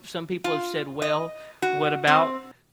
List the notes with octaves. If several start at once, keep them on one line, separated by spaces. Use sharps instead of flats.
F4
D#5
F#4
C4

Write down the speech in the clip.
some people have said, "Well, what about